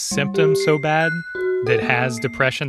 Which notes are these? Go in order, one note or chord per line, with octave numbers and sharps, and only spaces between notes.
G3
G4
C7
F#6
F#4
A4
A#3
C7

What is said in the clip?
symptom so bad that has depression,